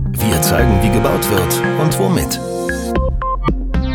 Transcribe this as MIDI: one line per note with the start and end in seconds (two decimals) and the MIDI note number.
0.19 2.43 46
0.19 2.43 53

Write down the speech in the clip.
Wir zeigen, wie gebaut wird und womit.